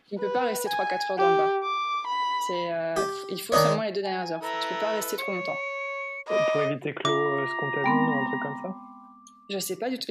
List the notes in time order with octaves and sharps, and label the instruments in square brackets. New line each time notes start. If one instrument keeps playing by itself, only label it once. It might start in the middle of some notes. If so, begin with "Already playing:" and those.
[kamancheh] B4
G#5
G4
D6
B5
[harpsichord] G4
D#3 D4 D#4 C#5
[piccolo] G#5
[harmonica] E4 A4 B4 [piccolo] A#5
[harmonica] C#5 [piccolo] C#7
[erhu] D#5 [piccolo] D6
[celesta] F4 E5 [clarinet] A#5 [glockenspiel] D6
[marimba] G#3 B3 C4 [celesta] G5 B5 C6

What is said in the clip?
Tu ne peux pas rester 3-4 heures dans le bain. C'est, euh, il faut seulement les deux dernières heures. Tu peux pas rester trop longtemps. Pour éviter que l'eau euh, se contamine ou un truc comme ça? Je sais pas du tout.